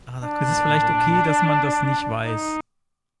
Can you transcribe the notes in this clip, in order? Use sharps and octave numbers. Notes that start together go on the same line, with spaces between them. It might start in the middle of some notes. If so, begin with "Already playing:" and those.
D4
D#4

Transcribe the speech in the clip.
Ah, es ist vielleicht okay, hoch. dass man das nicht weiß.